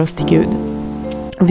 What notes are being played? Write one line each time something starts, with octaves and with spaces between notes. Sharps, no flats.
D2 D3 F3 A3